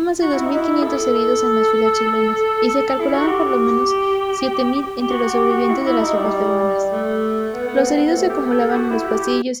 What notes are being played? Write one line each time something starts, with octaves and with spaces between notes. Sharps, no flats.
F#4
E4
D#4
E4
A4
E4
F#4
G4
G4
F#4
G4
F#4
E4
E4
D#4
G3
A3
B3
B3
C4
B3
A3
G4
A4
A4
G4
F#4
E4
G4
G4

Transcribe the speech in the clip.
más de 2.500 heridos en las filas chilenas y se calculaban por lo menos 7.000 entre los sobrevivientes de las tropas peruanas. Los heridos se acumulaban en los pasillos